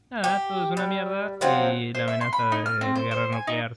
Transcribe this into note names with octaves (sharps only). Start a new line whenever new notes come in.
G4
G3
F3 F#3 C4
C5
E5
C6
B5
D#4
F6
C4
C5
C5
G#5
D#4